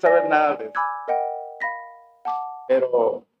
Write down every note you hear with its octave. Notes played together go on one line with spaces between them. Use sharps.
D5 G#5 A#6
G#5 B5 D6 E6 F#6 G#6
A#4 D#5 F#5 G5
F5 B5 A#6 B6
F#5 A5 D6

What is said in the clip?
saber nada de eso. Pero